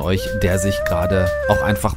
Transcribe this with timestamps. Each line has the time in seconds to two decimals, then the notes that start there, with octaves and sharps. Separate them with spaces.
0.14 A#4
0.19 C5
0.50 D5
0.81 D#5
1.12 D5
1.43 C5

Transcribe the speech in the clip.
euch, der sich gerade auch einfach